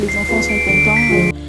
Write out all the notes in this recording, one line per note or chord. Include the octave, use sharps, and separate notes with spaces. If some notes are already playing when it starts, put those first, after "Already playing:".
Already playing: D#3
C7
B3 F4 G#4 C7
D7
D3 D7
B6
F3 G#3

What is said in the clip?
Les enfants sont contents et,